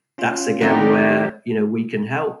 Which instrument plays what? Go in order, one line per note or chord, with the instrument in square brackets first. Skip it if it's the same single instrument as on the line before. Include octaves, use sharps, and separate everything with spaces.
[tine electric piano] C#4 F4
[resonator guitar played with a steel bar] D#3 G3 C4 [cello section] F3 G4 [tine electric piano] D5 F#5 A#5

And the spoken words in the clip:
that's again where you know we can help.